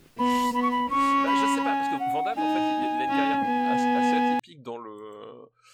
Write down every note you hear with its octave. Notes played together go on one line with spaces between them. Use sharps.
B3 B5
B3 B5
C#6
B5
C#4 C#6
B5
B5
G#5
F#5
D#4 G#5
C#4
B3